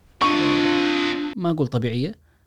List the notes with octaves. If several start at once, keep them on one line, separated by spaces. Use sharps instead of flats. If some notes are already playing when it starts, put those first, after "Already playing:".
C4 D4 F4 D#5 C#6